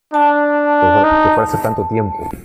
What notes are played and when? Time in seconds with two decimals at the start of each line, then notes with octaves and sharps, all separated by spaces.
0.14 D4 A5
1.04 D#4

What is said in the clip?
que, fuera hace tanto tiempo.